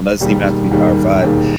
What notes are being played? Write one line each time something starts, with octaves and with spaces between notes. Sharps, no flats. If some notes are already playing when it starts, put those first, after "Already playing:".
E1 D#2 D#3 G3
E1 D#2 D#3 G3
E1 D#2 D#3 G3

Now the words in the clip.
It doesn't even have to be Power Five.